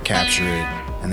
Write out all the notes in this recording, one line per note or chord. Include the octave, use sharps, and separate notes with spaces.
B3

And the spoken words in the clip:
capture it and